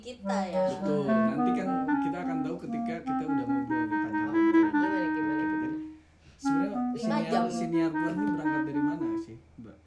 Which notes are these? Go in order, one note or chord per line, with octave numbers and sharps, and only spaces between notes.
G3
F#3
G3
A3
B3
C4
D4
C#4
C4
A#3
C4
C#4
C#4
D#4
D#4
D#4
E4
E4
D#4
D4
D#4
C#4
B3
A3
A#3
A#3
E4
D#4
D4
D#4
D4
E4